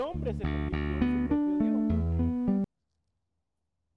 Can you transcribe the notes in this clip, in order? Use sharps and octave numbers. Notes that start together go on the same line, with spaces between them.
D2
D2
D2
B3
D4
A3
E2
B3
G3